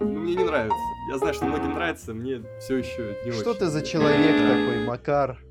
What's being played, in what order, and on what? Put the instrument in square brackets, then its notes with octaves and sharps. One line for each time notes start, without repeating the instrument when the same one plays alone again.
[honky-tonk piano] G#3
A4
A#5
G#4
E2
[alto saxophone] C5
[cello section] A3 B3 D4 [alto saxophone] G#4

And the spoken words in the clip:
Ну, мне не нравится. Я знаю, что многим нравится, мне все еще не очень. Что ты за человек Да. такой, Макар?